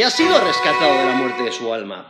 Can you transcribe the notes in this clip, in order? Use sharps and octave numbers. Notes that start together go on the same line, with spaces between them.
F#4 B4